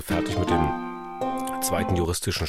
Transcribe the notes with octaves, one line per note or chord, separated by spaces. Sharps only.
G3 D#4 A4
D#5 F5 C6
F3 B3 G5
C4
A3 B4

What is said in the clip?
fertig mit dem zweiten juristischen